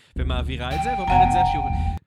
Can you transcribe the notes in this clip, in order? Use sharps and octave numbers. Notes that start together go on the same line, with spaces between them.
D2 D3
G#1 G5
F1 B1 B3 F#5 A#5
E2 D#3